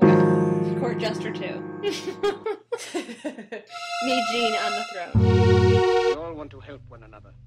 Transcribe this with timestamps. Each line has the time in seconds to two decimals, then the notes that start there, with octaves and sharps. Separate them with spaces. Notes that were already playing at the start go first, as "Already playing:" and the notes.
0.01 G#2 D#3 F3 F#3
3.67 F5 E6
5.15 F#2 A2 F#4 A#4